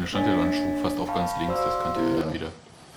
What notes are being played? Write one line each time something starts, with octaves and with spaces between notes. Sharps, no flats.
A#3 D4 C#5 G#5 A6 B6
F5 G5 A5 B5 C#6
F#4 C5 D5 F5 C6 E6
B3 E4 G4 C5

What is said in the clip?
Der stand ja dann schon fast auf ganz links. Das kannte er dann wieder.